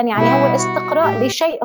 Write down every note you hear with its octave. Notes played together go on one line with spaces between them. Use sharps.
B2 G3 B3 E4
F#4
A2 G4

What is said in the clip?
يعني هو استقراء لشيء